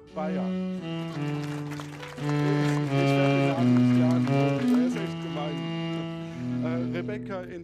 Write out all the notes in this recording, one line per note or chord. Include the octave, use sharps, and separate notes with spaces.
F#3
E3
D3
D3
C#3
B2
C#3
B3
E3
B2